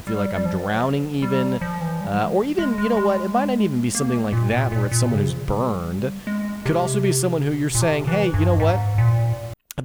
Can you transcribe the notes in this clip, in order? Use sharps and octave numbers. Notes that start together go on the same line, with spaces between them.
G3
G3
F3
G3
F3
E3
G3
G#3
G#3
G#3
G3
G#3
A#3
G#3
A#2
A#2
A#2
A#2
C#3
F3
G3
G#3
C3
A#2
C3
E3
G2
G#2
A#2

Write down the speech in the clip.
feel like I'm drowning, even. Uh, or even, you know what? It might not even be something like that where it's someone who's burned. Could also be someone who you're saying, hey, you know what? I've